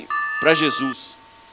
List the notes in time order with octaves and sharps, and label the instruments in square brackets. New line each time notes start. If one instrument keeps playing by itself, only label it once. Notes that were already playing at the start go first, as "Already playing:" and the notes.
[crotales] D6 D#6 A6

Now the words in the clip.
para Jesus,